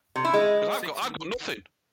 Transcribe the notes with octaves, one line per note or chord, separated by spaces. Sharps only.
C3
E4
G#3